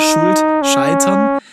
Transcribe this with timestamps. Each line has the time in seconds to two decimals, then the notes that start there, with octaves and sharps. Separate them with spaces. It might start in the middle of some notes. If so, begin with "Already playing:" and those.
Already playing: D#4
0.62 C#4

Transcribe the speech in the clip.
Schuld, Scheitern,